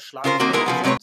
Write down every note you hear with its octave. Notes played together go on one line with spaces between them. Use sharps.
C#3 F4 A#4 C5
D#3 A#3 C4 F#4
G#3 A3 B3 D#4 E4 A#4
C#3 F3 B3
C3 F#3 C4 B4 C#5